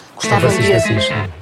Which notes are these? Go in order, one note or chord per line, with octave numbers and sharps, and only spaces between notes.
A3
E3
A3
E5
G#3
C5
D2